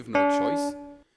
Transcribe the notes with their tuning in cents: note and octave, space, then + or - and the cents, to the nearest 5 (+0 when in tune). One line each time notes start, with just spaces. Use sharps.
D4 -40